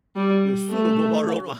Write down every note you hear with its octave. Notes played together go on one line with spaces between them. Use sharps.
G3
A3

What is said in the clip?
有素的锅包肉吗？